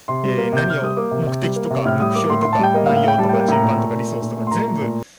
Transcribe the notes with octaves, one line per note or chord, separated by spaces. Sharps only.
C3 C6
G3
A#3
C3 G6
C3 F6
G3 D#6
A#3 D6
C3
C3
G3
A#3
C3
A2 F6
G3 D#6
A#3 D6
A2 C6
A2 C6
A5
G3 G5
A#3 D#5
F5
A2
F5
A2 G5
G3 A5
G5
A#3
G5
A2 A#5
A#2
A3
A#2
A3
A#2
A3
C6
A#2 A#5
A3
A#2